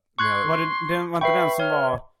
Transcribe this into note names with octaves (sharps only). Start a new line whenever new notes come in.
C6 C#6 F#6 G#6
B4 E5 G5 B5 C#6 C7
C#5 F6